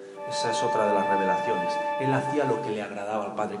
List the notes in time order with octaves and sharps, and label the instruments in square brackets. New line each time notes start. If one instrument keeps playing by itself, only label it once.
[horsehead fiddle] D5 A5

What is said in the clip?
Esa es otra de las revelaciones. Él hacía lo que le agradaba al Padre.